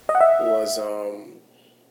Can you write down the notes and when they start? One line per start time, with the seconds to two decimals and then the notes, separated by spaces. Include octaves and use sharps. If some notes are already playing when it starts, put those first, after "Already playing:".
0.09 D#5
0.15 F#5
0.21 E5